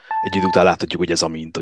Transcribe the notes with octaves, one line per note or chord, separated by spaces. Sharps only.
A5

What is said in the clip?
Egy idő után láthatjuk, hogy ez a minta.